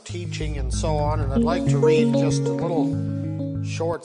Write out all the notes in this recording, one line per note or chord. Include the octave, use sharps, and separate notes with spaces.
G#2
D#3
A#1
A#1
G#2
D#3
A#1
A#1
A#3
C#4
C#3
A#4
A#3
C#4
C#3
A#4
D#3
C#4
G#2
G#2
D#3
C#4
G#2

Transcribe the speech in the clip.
teaching and so on, and I'd like to read just a little short